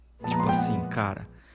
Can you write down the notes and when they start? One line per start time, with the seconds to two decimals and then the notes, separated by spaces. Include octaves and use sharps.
0.23 A#2 F3 G#3 B3 A5
0.31 A#5
0.40 C6
0.49 G5
0.57 F#5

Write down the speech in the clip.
Tipo assim, cara,